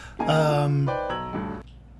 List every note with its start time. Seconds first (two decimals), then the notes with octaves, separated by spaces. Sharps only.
0.19 C#3 A#3 D#4 G#5 A#5
0.49 F4
0.86 D#4 B4 C5 D5 G5
1.09 B1 A#5 E6 G#6 F#7
1.33 D#1 D2 G2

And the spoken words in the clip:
um,